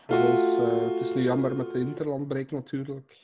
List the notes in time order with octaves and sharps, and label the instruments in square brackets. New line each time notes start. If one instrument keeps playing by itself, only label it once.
[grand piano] A3 F4 F#4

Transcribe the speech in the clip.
Zoals, uh, het is nu jammer met de interlandbreek natuurlijk.